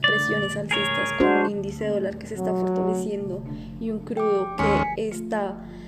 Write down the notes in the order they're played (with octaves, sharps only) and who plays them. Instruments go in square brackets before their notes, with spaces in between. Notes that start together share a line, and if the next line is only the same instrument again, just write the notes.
[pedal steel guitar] D5
G#4 A#4 C#5
[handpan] D4 F#4 C5
[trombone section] F#3
[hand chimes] G5 D6
[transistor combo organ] D#2 G#3 C#4 [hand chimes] G#5 B6 C#7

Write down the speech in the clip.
presiones alcistas con un índice de dólar que se está fortaleciendo y un crudo que está